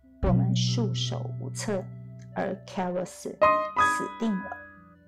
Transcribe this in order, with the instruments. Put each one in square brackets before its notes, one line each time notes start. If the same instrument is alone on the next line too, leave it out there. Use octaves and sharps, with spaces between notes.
[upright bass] B2 F#3
[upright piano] D#5 C6 D#6
B5 D#6 G#6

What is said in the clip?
我们束手无策，而 c a r o s 死定了。